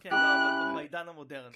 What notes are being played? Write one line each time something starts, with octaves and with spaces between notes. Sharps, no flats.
C#4 E4 G4 F#6